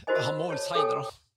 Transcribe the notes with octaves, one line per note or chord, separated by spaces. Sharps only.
F4 F#4 A#4 C5 D#5 G#5
C#5 A5
A4 C#5 G5 G#5 D#6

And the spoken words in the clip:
Han må vel si det, da.